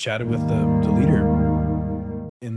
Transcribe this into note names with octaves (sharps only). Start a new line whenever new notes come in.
D#2 G#2 D#3 G3 A#3